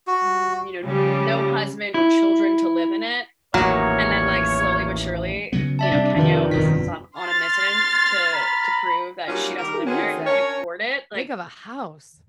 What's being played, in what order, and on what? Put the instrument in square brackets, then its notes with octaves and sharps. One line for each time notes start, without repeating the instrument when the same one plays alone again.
[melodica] F#4
[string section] C#3 F3 G3
[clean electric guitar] E4
[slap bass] A1 D#2 [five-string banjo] F#3 [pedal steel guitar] A#3 [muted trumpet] C#5
[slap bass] C#3 F#3 B3
[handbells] D5 E5 A5
[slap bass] C3 G3 C4 [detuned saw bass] D4
[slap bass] F2 C3 F3 [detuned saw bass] D#3 [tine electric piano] D4 F4 B4
[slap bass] G1 F2 B2 [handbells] B6
[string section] C6 F6 A6
[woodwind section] A#5 B5
[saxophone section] F#3 G3 A#3 C#4 D#4 F4
D#3 G3 G4 A#4
D#3 A3 C4 C#4 F#4 G#4
C#4 D4 A#4 C#5